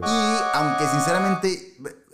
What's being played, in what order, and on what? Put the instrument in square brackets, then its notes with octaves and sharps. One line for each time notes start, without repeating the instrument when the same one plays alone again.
[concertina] C#5 D#5 F#5 G#5 C#6 D6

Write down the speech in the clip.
güey. Y aunque sinceramente